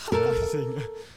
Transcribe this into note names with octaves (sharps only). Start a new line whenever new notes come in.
A4 A#4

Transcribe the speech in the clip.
deswegen,